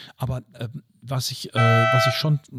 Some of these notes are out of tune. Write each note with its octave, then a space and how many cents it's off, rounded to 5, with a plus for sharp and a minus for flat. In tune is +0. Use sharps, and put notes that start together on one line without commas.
E5 +0 G5 -35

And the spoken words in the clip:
Aber äh, was, ich, äh, was ich schon